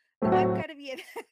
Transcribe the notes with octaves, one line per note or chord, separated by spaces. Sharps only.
A2 F#3 A3 C4
F#4